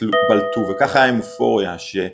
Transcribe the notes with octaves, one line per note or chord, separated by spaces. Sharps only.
B4 E5 D#6 A#6 G7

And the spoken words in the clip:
בלטו וככה היה עם אופוריה